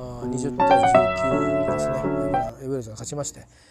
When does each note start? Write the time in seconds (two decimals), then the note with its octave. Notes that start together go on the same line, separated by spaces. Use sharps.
0.22 B2
0.58 F#3 C#4 A5
0.71 G5
0.83 F#5
0.94 F#2 E5
1.31 D3 F#3 C#4
1.68 D2
2.03 D3 F#3 C#4
2.34 G5